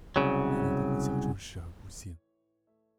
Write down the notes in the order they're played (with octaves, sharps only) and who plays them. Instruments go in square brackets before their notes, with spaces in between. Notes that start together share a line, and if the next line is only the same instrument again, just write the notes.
[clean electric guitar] C2 F#2 C#3 F#3